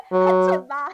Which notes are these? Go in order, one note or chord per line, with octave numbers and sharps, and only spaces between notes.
F#3